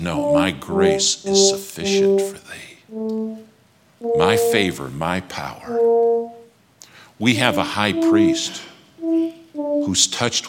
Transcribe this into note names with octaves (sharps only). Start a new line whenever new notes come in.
D4
G3
G3
G3
A3
A#3
A#3
D4
E4
E4
D4